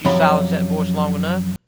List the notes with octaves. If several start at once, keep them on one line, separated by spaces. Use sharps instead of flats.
F#2 C3 F3 C#5 A#5 B5